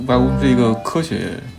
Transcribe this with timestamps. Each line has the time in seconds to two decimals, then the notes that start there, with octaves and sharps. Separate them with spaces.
0.13 C2 G3 A#4
0.63 D5 F5 G5